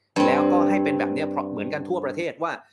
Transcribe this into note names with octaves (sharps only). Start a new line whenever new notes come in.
G2 C4